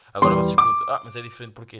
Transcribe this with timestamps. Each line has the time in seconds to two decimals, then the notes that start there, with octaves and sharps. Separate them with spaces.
0.22 E2 E3 G3 C6
0.58 D6